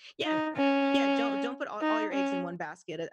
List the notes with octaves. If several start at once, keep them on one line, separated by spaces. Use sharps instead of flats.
D#4
C#4
D#4
C#4